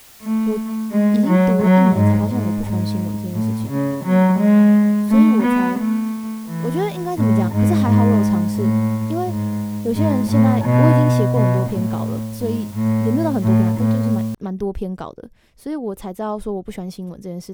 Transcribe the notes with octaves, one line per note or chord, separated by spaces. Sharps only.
A3
G#3
F#3
F#3
G#2
G#2
G#2
A2
C#3
F#3
G#3
A3
B3
A3
E3
A2
G#2
G#2
A2
G#2
G#2
A2
B2
B2
A2
G#2
A2
A2
A2